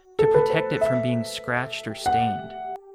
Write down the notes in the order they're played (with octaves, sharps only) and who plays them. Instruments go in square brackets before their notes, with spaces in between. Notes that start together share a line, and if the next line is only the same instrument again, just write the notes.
[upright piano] A4
B4
C5
E5
F#5